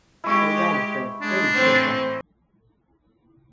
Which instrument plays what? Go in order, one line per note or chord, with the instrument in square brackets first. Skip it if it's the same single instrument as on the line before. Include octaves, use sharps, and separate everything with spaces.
[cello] G#3 G4 [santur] E4 C#6
[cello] G#3 [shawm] D4
[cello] A2 E3 [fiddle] C4 C5